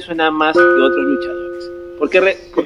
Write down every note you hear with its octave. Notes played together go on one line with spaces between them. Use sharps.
F4 C5 D#6 F#6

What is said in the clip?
suena más que otros luchadores? ¿Por qué re- Con